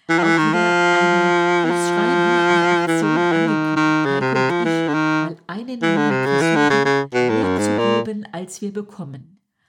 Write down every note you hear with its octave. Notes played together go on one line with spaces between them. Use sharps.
E3
F3
E3
D#3
F3
E3
F3
E3
D#3
F3
E3
D#3
D#3
C#3
C3
C3
F3
E3
D3
D#3
E3
D3
C3
C#3
E3
D3
C#3
C#3
B2
A2
F#2
G#2
A#2